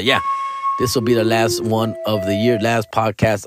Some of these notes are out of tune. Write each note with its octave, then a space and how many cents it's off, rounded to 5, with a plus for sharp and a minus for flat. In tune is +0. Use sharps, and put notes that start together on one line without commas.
C#6 -20
F4 +10
E5 -10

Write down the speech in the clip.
yeah, this will be the last one of the year, last podcast